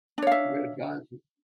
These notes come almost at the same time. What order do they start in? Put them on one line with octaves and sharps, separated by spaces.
D4 C#5 F5 E5